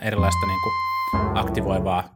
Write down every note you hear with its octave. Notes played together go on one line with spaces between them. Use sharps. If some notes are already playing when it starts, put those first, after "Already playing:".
F2 C6
C#2 F#2 A2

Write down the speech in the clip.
erilaista niin kuin aktivoivaa